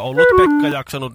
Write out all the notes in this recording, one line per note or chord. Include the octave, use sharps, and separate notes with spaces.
B4
F#4
D4